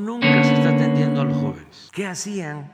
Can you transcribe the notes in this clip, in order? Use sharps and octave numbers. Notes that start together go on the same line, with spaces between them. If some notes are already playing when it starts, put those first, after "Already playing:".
D3 A#3 B3 C#4